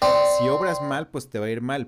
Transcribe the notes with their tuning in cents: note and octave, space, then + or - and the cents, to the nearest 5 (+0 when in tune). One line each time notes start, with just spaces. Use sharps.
C4 -10 D5 +0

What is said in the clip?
si obras mal, pues te va a ir mal.